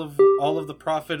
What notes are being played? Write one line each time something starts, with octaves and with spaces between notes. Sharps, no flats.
G4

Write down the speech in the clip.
of all of the profit